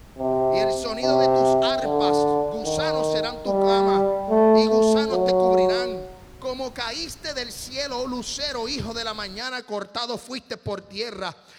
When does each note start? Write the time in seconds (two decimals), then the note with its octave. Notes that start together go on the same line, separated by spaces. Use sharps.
0.19 C3
1.02 C3
1.83 D3
2.66 D#3
3.47 G3
4.30 A3
4.69 A3
5.11 F#3